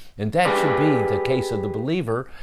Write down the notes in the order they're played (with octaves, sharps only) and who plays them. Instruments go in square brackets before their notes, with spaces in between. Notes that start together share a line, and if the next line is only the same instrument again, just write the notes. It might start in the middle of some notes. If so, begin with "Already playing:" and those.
[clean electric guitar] G4 G#4 B4 D5